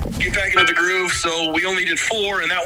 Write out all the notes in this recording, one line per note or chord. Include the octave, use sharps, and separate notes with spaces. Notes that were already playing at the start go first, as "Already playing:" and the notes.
E6 G6 C#7 D7 F#7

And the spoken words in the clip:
get back into the groove. So we only did four, and that